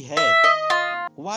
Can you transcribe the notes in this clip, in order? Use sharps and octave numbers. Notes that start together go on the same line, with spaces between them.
E5
D#5
F4